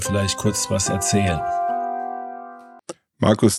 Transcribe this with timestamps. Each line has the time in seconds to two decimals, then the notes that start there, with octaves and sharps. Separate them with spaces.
0.05 C4 C5
0.45 C4 B4
0.86 F4 G4
1.27 F4 G4
1.68 B3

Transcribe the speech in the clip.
vielleicht kurz was erzählen? Markus,